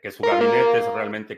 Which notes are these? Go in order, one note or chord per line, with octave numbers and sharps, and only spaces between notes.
A#4
F4
A#3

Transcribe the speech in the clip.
que su gabinete es realmente